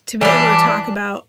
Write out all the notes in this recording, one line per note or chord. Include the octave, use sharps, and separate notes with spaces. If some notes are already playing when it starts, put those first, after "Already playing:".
E3 G3 D4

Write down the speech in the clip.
to be able to talk about